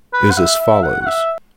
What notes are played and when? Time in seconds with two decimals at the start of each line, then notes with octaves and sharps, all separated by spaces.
0.13 B4
0.31 F#5
0.37 E5
0.60 E5
0.83 F#5
1.01 F#5
1.07 E5